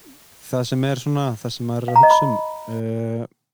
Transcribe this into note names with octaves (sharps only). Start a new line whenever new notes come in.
F5
A#5
D#5
B5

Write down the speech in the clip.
það sem er svona, það sem maður er að hugsa um uh,